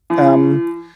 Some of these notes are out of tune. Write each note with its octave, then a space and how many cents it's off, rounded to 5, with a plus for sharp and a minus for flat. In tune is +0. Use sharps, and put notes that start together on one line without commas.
E3 +45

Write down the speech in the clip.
ähm,